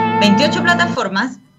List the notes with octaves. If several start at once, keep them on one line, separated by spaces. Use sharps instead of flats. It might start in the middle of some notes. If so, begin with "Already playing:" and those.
Already playing: A2 F3 A#3 A4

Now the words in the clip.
28 plataformas